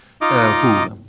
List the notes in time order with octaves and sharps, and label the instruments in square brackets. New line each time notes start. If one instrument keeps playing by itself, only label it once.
[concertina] D#4 F4 D#5 D6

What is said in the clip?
eh, voeren?